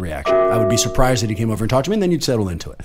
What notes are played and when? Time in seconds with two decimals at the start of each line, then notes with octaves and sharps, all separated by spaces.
0.25 C#4 F#4 A#4 E5 D6